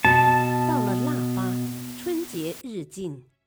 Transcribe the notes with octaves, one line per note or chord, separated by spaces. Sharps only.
B2 A5